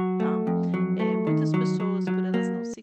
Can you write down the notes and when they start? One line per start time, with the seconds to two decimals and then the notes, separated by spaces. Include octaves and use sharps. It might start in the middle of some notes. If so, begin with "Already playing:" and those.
Already playing: F#3 F#4
0.20 A3
0.47 F2
0.74 F#3
1.00 A3
1.27 D#3
1.54 F#3
1.80 F#3
2.07 F#3
2.34 A#3